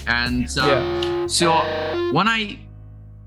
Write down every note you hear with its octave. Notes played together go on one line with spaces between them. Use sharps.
F4 C#5
A#4 B4 D#5
F4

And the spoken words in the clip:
And uh, yeah. so when I,